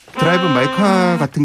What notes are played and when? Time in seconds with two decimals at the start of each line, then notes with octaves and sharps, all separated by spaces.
0.16 C4
0.84 A#3